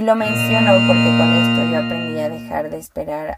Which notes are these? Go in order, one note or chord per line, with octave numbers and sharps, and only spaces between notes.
A#2 D#5 F6